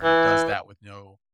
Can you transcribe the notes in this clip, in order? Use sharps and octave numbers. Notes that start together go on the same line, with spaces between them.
E3